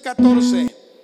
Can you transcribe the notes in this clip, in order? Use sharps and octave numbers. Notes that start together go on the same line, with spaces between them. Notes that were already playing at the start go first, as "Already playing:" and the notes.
B3